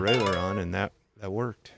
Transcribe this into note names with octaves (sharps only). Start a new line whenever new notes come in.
F5
A4
B4
D5
C#5